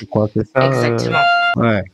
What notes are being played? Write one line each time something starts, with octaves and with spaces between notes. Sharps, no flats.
D#5
F5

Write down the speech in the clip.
je crois, ça. Euh, Exactement. Ouais.